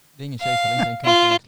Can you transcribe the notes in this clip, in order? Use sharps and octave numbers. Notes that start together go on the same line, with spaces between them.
F5
F4